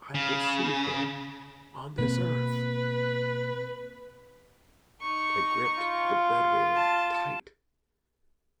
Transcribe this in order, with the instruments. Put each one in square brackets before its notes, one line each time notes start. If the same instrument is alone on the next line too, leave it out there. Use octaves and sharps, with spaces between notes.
[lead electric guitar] C#3
[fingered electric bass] B2 A#3 C4 [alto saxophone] B4
[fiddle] D#4 C#6
[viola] F4
[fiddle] A5